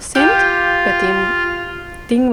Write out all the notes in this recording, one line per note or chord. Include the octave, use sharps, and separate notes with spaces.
F4 G4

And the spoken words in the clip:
sind, bei dem Ding,